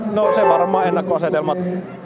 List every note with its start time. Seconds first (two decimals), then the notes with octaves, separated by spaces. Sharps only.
0.22 A4 C5 C#5
0.43 G4 C5 A5
0.73 A4